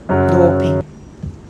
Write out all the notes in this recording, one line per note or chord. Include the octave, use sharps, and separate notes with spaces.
F#2 C#3 F#3